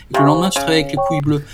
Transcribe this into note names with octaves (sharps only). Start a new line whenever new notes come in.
C3 G4 C5 F5 G#5 C#6
C#3
C#5 G5 C#6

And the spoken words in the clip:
Et que le lendemain, tu te réveilles avec les couilles bleues.